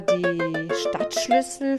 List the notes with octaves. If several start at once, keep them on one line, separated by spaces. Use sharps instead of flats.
D5
C#5
C5
D5
F4 A4 C#5
D5
D#5
E5
F5